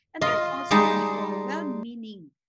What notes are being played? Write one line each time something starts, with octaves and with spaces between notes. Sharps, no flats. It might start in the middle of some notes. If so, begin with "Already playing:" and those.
F4 D#5
G3 G#3 D#4 A5